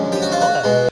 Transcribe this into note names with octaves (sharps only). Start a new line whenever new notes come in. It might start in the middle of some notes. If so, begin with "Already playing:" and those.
Already playing: F#2 D3 F3 G#3 C#4
G4
F#4
F4
F#4
B2 G#3